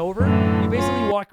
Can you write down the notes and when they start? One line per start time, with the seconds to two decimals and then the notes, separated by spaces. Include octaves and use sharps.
0.20 F#2 A2 D3 E3
0.75 C#4 F4